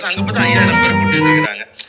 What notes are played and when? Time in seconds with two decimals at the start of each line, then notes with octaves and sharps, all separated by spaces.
0.17 G2
0.27 G#2
0.38 A#2 B4
0.55 G2 A#4
0.72 E2 A#4
0.89 G2
1.05 A#4
1.13 D#3
1.21 B4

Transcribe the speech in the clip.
அங்க பார்த்தா ஐயாயிரம் பேர் கூட்டி வச்சிருக்கிறாங்க.